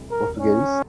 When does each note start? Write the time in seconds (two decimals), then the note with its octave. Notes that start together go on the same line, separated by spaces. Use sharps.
0.11 A#4
0.40 C#4